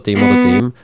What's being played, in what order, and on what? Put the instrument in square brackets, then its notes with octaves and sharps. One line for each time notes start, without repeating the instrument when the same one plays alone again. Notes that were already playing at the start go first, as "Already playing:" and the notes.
[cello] B3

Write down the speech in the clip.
dem oder dem.